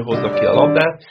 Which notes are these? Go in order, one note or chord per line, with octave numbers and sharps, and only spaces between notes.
D3 G3 D4 D#5
D5
D3 G3 D4 D5